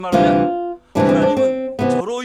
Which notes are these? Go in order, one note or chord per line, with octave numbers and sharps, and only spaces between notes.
D2 C3 E3 G3 F4
D2 C3 E3 G3 D4
C4
D4
C4
C3 E3 B3